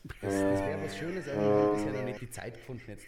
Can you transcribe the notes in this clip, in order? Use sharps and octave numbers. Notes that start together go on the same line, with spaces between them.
G2
G#2